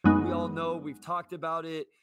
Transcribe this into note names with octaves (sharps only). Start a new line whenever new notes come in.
F#2 F#3 G#3 B3 D#4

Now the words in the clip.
We all know we've talked about it.